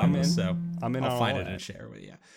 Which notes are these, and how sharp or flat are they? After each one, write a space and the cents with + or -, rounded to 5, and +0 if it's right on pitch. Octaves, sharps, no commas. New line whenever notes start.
F3 -35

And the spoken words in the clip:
I'm in. So I'm in I'll find it and share with you.